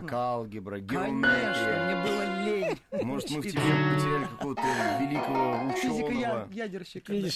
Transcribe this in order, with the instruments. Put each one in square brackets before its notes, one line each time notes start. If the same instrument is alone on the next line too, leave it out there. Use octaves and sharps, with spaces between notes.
[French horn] C#4 [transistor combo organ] F4 [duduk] B4 [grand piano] F#6
[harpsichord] B1 [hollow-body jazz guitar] D3 [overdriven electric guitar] F#3
[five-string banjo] A#3 G#4 A4 A#5 B5
A3 F#4 D5 F5
G3 G#3 B3 F4 B4
D#3 D#4 F5
C5 F#5 G#5
F#4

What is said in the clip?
как алгебра, Конечно, геометрия? мне было лень Может, мы в тебе потеряли какого-то великого ученого, Физика-ядерщика.